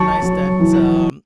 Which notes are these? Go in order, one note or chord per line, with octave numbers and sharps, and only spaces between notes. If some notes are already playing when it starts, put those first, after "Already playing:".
Already playing: F#3 A5 C#6
F#3
E3